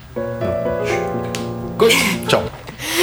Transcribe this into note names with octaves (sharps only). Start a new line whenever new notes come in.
A#2 B4 C#5
F3 D5 E5
A#2 B4 C#5
G#4
F3 F4 G4
A#2
A#2
F3
F3
A#2
A4